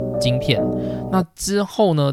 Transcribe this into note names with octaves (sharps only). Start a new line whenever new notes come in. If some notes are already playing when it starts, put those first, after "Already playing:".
Already playing: B1 B2 G3 C#5
D5
B1 B2 G3 D#5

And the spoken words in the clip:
晶片，那之后呢？